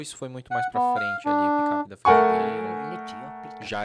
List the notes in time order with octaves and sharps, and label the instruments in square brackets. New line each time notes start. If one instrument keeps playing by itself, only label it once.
[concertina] F#5
B3
F5
D4
[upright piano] A3 A#4 F#5 G#5 C#6